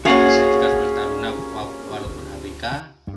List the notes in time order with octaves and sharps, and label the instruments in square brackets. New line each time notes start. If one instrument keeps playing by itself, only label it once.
[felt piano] A#3 C#4 [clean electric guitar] F#4 F5 F#5 [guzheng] G#4 C#5